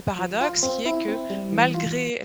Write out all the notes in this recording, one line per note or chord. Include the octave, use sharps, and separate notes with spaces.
F3
F4
C4
E4
C4
G3
E3
F4